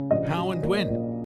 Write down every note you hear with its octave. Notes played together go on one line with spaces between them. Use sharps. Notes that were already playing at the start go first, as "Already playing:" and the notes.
Already playing: C#3
A#1 D#5
F#3
A#3
A#2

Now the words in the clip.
how and when?